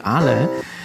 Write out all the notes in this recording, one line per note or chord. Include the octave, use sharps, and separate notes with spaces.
C2 C3 G3 C4